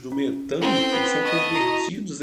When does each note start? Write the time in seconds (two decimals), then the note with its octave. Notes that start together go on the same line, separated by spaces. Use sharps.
0.12 C#4
0.61 C4 C#4 E4 A4
0.93 B3
1.21 A3 D#5
1.55 E4 F#4 A#5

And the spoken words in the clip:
do metano, eles são convertidos